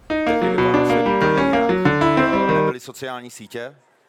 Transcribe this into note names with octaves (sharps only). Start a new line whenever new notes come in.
D#4
A#3
F#3
B2
D4
A#3
G3
D#3
C#4
A#3
F#3
D3
E4
C4
G3
D#3